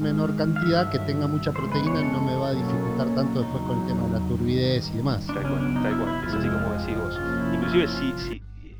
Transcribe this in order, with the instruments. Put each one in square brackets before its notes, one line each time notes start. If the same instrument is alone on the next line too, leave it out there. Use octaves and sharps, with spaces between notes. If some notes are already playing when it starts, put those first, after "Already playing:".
Already playing: [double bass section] G#2 D#3 G#3 [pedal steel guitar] F5
[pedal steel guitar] F5
[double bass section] G2 D#3 F#3 A3 [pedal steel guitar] E5
[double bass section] F#2 C#3 E3 G#3 B3 [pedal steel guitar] C5
[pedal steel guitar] B4
C#5
A4
[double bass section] B2 F#3 A#3 C#4
[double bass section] E2 C#3 F#3 [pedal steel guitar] D#4
[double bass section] G#2 D#3 G3
[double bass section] C#2 C#3 F#3 B3 [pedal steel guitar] D4
[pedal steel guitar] C#4
D4
D#4
F4
E4
E4
[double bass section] F2 C3 F3 G#3 [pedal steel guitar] F4
[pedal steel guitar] E4
F4
[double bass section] C3 F3 A#3 C#4 [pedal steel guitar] F4
[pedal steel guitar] E4
F4
E4
F4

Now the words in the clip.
menor cantidad, que tenga mucha proteína, no me va a dificultar tanto después con el tema de la turbidez y demás. Tal cual, tal cual, es así como decís vos. Inclusive si, si